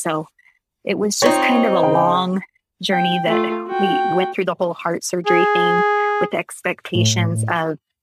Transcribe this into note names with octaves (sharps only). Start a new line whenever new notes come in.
C4 D#4 F4 C#5
C#3 G5
G5
A3 F4
F#4 G5
G#4
A2